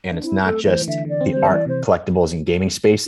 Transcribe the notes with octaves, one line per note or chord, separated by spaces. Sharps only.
D4
C4 E4
A3 A4
E3 C5
E3
D3 E5
D3 D5
C4
G3 C5
G3
E3 D5
C3 C5